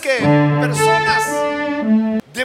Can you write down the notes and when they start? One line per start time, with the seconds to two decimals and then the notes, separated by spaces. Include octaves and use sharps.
0.21 D3
0.76 A4
1.27 D4
1.85 A3